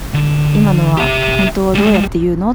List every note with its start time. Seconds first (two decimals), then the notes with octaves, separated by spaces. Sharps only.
0.14 D3
0.97 G4 E5
1.75 G3 G#3